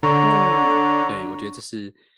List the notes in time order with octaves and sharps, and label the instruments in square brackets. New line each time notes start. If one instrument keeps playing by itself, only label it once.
[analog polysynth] D3 [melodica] C#5 A#5